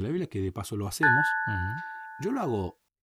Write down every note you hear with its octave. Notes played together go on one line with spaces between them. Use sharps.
A5 F#6 G#6 A6